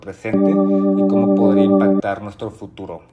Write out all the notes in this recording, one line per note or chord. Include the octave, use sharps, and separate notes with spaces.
G3 D4